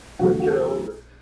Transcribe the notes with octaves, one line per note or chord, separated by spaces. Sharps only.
E2 D3 F#3 A3 F#4
F#4
A4
A4